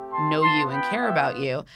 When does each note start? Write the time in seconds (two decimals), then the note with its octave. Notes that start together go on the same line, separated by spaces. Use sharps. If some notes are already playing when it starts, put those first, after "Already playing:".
Already playing: A3 C4 G4
0.12 A5 C6
0.41 B3 F4 A5 C6
0.71 G5 B5
1.00 E5 G5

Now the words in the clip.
know you and care about you.